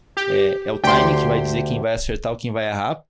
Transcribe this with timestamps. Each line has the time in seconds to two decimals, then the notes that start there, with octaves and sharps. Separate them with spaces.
0.17 G4
0.84 D2 G4 G5 C6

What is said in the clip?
é, é o timing que vai dizer quem vai acertar ou quem vai errar.